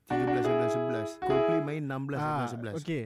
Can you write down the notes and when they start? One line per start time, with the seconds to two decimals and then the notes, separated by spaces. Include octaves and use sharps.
0.10 D4 F#4
0.27 D4 F#4
0.44 E4 G#4
1.22 F#4
1.30 E4 G#4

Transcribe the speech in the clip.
13 bulan 11 Coldplay main 16 Ah, bulan 11 okay.